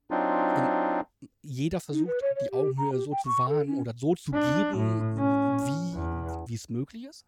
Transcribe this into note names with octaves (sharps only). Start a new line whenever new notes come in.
F#3 C4 D4 D#4 F4
D#4
B4
C#5
C#5
G4
A#5
G4
G5
C#6
A4
C#4
D4
A2
C#4
E2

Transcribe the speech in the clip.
ähm, jeder versucht, die Augenhöhe so zu wahren oder so zu geben, wie es möglich ist.